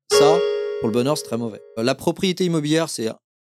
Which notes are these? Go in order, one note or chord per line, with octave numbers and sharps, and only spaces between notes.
G#4 A#4 C#5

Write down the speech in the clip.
Ça, pour le bonheur, c'est très mauvais. Euh, la propriété immobilière, c'est